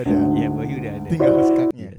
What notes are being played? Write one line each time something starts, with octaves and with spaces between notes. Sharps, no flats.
D2 G#2
E4 F#4 C5 D5